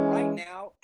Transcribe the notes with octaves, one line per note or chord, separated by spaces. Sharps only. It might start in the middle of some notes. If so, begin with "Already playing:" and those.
Already playing: E3 G#3 C#4